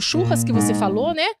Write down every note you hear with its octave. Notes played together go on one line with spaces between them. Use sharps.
A#2
G#2